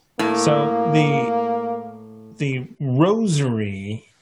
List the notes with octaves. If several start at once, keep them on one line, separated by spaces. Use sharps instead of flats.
A2 A#3